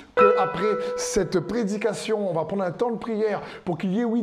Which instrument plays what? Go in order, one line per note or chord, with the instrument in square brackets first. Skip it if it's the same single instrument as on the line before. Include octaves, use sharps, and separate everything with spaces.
[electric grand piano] B4 E6 D#7